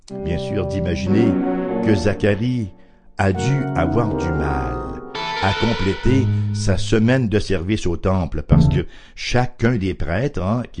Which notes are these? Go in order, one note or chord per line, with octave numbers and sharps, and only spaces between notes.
C3 G3
F3 F#3 B3 C#4 D#4
A#2 D4 A4
C#3 F#3 A3 F#4 A#4 F#5
C5
B3 C#4 D#4 E4 B4
B3 C4 G4 A#4 C5
B3 C4 F#4 G#4 A4
A4 B4 E5
A#4 B4
G#2
D#2 C#3 E3 A3